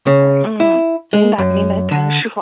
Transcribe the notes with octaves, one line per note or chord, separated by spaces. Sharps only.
C#3
E4
G#3
F#2
D3